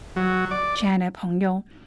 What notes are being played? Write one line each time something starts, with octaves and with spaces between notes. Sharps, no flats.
F#3
D5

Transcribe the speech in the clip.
亲爱的朋友，